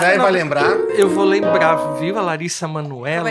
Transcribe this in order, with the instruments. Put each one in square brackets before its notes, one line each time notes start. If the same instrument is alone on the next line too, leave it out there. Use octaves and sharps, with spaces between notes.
[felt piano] F4 F#4 A4 [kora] A#4
[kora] C5
[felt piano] D#4 F4
[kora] B3 C#4 D#4 [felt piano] C#5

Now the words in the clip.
velho vai lembrar. Eu vou lembrar, viu a Larissa Manuela?